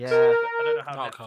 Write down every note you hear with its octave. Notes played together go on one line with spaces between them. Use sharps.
A#4